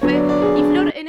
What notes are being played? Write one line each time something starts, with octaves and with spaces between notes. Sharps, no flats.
D3 F#3 B3 C#5
D5
D5
G#4
D4